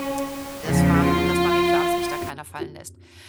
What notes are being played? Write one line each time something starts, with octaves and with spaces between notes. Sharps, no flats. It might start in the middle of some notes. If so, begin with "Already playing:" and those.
Already playing: C#4
E2 C#3 F3
F4